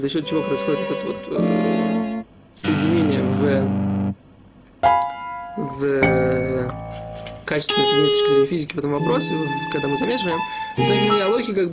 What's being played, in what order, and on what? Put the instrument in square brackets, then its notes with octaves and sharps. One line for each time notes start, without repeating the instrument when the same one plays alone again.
[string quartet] G3 B4 C#5
[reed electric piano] F3 D#4 D5 [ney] A3 [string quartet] C#4 F4
[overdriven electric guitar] G2 B2
[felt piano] F5 G#5 B5
A1 C#7
[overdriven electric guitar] G#4
[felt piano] D3 E3 G#4 [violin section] A5
[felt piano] B5
[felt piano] C3 A#3 [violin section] G#4 A#4 G#5
[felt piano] E6